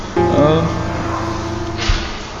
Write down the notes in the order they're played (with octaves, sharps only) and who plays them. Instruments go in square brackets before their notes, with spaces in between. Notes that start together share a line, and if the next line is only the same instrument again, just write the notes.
[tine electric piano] E2 A2 [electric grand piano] F3 [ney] E4 [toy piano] F4 G4 G#5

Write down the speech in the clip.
äh, äh